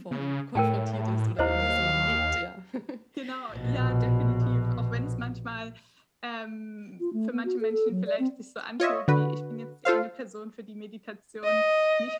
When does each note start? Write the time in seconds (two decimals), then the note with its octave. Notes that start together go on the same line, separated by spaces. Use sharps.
0.11 C#3
0.55 A2 A#4 G5 A5
1.39 D#2 E4 C5 D#5 F5
3.52 A#1 B2
7.00 F4
7.13 A3
7.31 B3
7.45 F#4
7.60 A4
7.72 A4
7.91 F#3
8.06 D5
8.19 C4
8.80 F4 C#5 D#5 E5
9.08 D3 F#4 B4
9.85 F4 A4 C5 F5
11.44 D#5